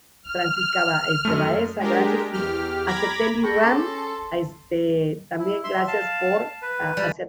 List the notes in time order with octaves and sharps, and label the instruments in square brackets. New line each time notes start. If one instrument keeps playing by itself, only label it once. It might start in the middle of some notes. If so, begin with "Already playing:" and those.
[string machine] F6
[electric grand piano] F#2 A3
[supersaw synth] G#3 D4 G4 A#4
E2 G4 F6
A#5 B5 D6 G#6 A#6 B6
[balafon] G#4 [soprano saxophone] A4 [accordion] G5 B5 C#6 [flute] A#6
[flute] C#4 [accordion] C6 [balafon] D6
[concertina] E4
E5 C6
F5 A5
B4
[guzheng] G3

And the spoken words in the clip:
Francisca este, Baeza, gracias. Y a Ceteli Ram, este, también gracias por, a,